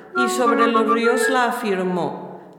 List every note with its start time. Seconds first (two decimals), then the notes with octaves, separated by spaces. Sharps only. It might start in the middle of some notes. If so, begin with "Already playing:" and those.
0.15 F#4 F6
0.44 C#4 D6
0.58 D6
0.73 C#4 C#6
0.88 D6
1.02 A4 F6
1.22 G#6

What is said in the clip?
y sobre los ríos la afirmó.